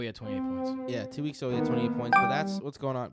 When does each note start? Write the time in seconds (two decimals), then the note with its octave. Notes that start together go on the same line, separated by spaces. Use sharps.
0.24 C4
1.49 D#3 A#3 B3
2.13 G3 G5 D6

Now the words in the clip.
He had 28 points. yeah, two weeks ago he had 28 points. But that's what's going on.